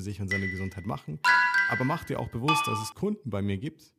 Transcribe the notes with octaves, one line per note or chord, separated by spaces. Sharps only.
B6
B5 F6 F#6 G#6 B6
G6 B6
A5 D6 F#7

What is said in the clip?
sich und seine Gesundheit machen. Aber mach dir auch bewusst, dass es Kunden bei mir gibt,